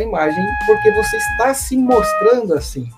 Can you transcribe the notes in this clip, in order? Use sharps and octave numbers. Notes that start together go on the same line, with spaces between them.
G#5
D#5